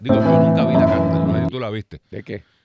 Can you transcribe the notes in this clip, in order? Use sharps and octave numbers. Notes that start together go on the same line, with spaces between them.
A2 C4
E3
E3
A2
F#2 E4
E3
E3
F#2